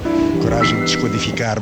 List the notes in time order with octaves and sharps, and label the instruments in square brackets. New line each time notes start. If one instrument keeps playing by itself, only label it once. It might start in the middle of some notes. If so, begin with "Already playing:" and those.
[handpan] G3 D4 [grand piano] E4
[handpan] E3 G4
[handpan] B3 D#4 [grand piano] E6 B6 C7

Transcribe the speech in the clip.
coragem de descodificar,